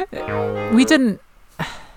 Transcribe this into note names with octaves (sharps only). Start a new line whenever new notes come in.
F#2 D#3
G#2 D#3
G2 G4 G#4
A2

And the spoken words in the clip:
we didn't